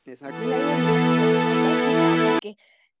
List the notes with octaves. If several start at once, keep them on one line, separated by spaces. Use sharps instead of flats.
E3 B3 A4
E4